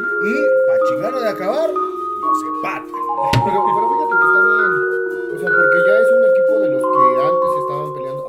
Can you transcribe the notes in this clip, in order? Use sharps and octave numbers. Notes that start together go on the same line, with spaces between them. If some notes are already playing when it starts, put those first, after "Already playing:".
Already playing: F4 G#4 F6
G#4
C5
C5
D#4 D#6
G#4
D#4
F#4
F4 D#6
G#4
D#4 C#6
A#4
F4
A#4 C6
G#5
C#5 A#5
F#4 G#5
C6
F4 A#5
A#4
F#4 F6
D#6
A#4 F6
F#4 F#6
A#4
F4
G#4
F#6
C5 F6
C5
C5
C5
D#4
F#4
C6
C5 C#6
C5
F#4 C6
A#4
C5